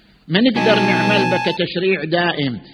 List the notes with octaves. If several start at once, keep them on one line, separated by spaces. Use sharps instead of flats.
B2 F#3 D#4 G#5 A5